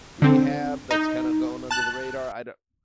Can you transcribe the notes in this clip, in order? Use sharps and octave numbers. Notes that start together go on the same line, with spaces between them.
D3 C4
D#4
A5 F#6